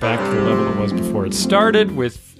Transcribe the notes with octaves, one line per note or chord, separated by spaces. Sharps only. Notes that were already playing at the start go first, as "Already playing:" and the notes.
A2
A#2
G2 C3
F3 A3 C4
G2
F3 A3 C4
G2
F3 A3 C4
G2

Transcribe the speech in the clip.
back to the level it was before it started with